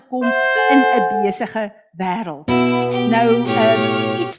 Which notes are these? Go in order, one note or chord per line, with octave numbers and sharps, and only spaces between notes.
C5 E5 F#5
A4 F#5 G#5
B2 B3 E4
G4
A2 G4 C#5 F6